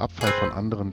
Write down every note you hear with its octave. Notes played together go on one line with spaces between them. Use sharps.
C4 G#4 B4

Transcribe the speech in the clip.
Abfall von anderen